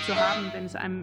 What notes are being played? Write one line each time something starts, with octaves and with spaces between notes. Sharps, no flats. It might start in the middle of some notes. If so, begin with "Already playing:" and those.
Already playing: D#3
E5